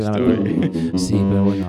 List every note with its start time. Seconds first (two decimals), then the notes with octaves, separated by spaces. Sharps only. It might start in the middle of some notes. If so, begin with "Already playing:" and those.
0.18 B2
0.27 A2
0.37 G2
0.49 E2
0.56 F#2
0.74 E2
0.93 F#2
1.11 G2